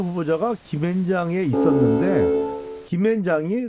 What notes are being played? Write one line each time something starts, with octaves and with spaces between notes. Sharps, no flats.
D2 C#4 A4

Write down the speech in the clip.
후보자가 김앤장에 있었는데 김앤장이